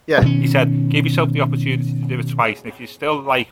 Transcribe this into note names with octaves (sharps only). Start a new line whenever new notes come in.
B2 D#3 C#4